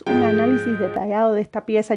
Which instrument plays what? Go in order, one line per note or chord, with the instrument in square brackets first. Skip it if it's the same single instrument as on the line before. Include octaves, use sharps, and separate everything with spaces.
[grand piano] G#2 F3 G#3 G5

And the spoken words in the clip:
un análisis detallado de esta pieza.